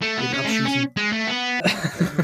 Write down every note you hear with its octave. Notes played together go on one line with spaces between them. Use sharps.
A3
B3
C#4
G#3
A3
C#4
G#3
A3
B3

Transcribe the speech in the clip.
jeden abschießen.